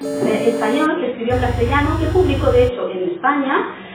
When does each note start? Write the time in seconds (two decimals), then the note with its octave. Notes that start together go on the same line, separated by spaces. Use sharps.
0.01 C#4 A4 D5
1.30 B1 F2 A2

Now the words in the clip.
eh, español que escribió en castellano, que publicó de hecho en España,